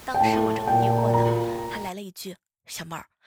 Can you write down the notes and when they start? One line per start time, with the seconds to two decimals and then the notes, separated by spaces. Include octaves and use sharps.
0.14 G5
0.20 A2 A5
0.67 A#2 G5
0.82 G5
0.97 A#5
1.13 A#5